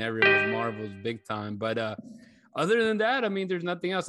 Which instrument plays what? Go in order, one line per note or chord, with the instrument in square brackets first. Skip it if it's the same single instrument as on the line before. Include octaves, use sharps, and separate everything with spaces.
[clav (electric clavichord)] G4 D#5